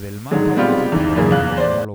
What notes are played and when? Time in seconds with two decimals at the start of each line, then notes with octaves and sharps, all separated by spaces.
0.31 G#2 D3 D#3 F#3 G#3
0.56 G3 G#3 B3 C4 F4 G4
0.92 E2 D#3 E3
1.16 F#2 A#2 C#3 A#3 G#4
1.31 E2 F5 F#6
1.57 C5 D5